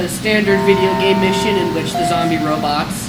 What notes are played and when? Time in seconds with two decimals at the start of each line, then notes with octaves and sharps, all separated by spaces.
0.46 C3
1.95 F5